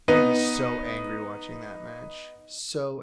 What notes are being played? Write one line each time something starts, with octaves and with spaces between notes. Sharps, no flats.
B3 D#4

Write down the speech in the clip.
Made me so angry watching that match. So